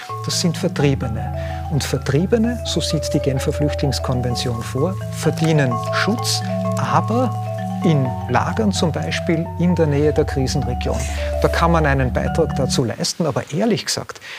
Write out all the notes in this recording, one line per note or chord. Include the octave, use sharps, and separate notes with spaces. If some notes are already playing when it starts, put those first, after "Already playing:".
Already playing: F#5
A2
E3
F#3
E2
C#3 G5
F#5
E2
E5
E2 F#5
G5
E2
G5
C#3
E2
E2 E5
E5
E2
D5
B2 D5
D5
E2
C#5
E2 C#5
D5
E2
G5
E2 F#5
E5
F#3
F#5
A2 F#5
A2
A2
E3
E3 G5
F#5
E3
E5
A2 F#5
E5
A2
F#5
A2 G5
F#5
F#3
E5
A2 E5
A2 F#5
A2
F#5
A2 F#5
E5
F#3 F#5
G5
A2 F#5
E5
F#2 F#5
G5
E3
F#5
F#2 G5
E3 F#5
E3 F#5
E5
E3
E5
F#2
F#2
D2
E5
D2 G5
F#5
F#3 G5
F#5
D2
F#5
D2 E5
D2
D5
D2 E5
E5
D2
F#5
E2 G5
F#3
D3 F#5
F#3 F#5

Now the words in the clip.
Das sind Vertriebene. Und Vertriebene, so sieht die Genfer Flüchtlingskonvention vor, verdienen Schutz, aber in Lagern zum Beispiel in der Nähe der Krisenregion. Da kann man einen Beitrag dazu leisten, aber ehrlich gesagt,